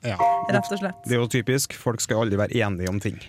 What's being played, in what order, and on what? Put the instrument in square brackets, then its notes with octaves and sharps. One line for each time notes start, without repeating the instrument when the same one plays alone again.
[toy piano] G4 F5 A#5 C#6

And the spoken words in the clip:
Ja. Rett og slett. Det er jo typisk. Folk skal aldri være enige om ting.